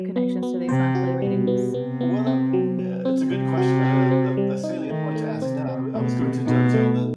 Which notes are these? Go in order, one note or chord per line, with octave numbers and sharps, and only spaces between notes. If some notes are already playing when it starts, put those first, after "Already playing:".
Already playing: F#3
B3
B3
C3 C5
F#4
B2 G3
B3
C3 B3
B3
C4
F#3
F#3
C4
C3 G3
F#4
C4
C4
G3
D#4
D#3 A3
A3
C3 C4
C4
B2 A3
C3
B2 D#4
A3